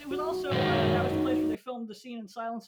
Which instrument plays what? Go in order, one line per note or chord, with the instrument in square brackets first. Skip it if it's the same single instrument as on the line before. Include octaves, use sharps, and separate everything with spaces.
[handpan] F#4
F#4
[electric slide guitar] F#2 D#3 G#3 [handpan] C#5
[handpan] F#4
D#4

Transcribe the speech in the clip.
It was also uh, that was the place where they filmed the scene in Silence